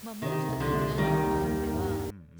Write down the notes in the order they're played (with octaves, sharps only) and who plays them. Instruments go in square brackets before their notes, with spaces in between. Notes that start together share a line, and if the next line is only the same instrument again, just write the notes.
[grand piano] C3 [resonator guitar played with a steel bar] D#3
[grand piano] C2
[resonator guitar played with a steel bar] D3 F3
[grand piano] C2
[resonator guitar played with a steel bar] D#3 [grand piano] G3
[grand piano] D#2
A#3
G2